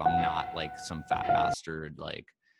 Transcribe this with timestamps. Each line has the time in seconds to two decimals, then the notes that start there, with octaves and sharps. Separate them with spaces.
0.05 F#5
1.11 F#5
1.29 F5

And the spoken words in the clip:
I'm not like some fat bastard like